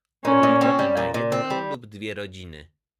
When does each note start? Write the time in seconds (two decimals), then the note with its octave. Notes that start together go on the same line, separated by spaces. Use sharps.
0.25 A#2 C#4
0.43 A#2
0.61 C4
0.79 G3
0.97 A#2
1.14 A#2
1.32 C4
1.50 G3